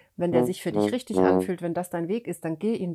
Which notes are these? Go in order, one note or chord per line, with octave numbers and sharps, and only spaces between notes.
B2
G#2
F#2